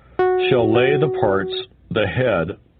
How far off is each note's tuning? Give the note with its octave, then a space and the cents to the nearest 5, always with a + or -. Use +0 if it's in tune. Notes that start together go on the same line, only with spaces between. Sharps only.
F#4 -10
F#4 +15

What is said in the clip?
shall lay the parts, the head,